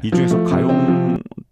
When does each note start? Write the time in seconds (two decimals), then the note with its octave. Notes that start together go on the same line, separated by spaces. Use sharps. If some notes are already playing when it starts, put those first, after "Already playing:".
0.12 F3
0.31 A3
0.51 C3
0.69 C4
0.88 F3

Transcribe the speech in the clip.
이 중에서 가용